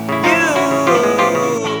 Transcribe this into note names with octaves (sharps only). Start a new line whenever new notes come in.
C#3 E4
F3 D#4 F4
D2
D2 E4 F#4
C#3
F3 F4 G4
G#3
F3 F4 G4
C#3